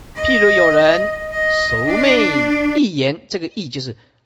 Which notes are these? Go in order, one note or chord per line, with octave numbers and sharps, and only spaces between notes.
D#5
D#5
D4